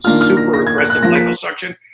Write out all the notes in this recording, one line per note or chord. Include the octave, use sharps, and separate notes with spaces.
D#3 A#3 D4 F4 F6
F6
A#6
A#6
G#6
F#6
F#6
F3 A#3 F4 A#6
B6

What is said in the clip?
super aggressive liposuction,